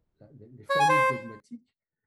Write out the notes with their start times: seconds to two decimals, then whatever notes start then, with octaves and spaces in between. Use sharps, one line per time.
0.70 C#5
0.79 G#5
0.89 C5